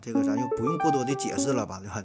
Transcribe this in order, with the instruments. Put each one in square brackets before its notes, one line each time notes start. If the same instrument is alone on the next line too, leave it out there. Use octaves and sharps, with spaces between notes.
[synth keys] C#4
A5
A4
D6
G5
G4
C#4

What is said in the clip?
这个咱就不用过多的解释了吧，对吧？